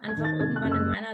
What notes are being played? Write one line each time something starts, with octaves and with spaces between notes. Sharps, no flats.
G#6
D#3
A6
C3 G#6
F#6
F#1
E6